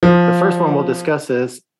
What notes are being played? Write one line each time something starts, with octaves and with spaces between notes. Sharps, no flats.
F3